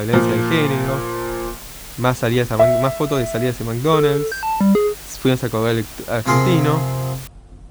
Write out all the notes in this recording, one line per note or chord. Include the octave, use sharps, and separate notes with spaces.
A#2 F3
E5
A4
G6
A5
G3
G#4
C3 F3 C4 G#4 A#4 C6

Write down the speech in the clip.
violencia de género, más salidas más fotos de salidas de McDonald's, fuimos a correr argentino,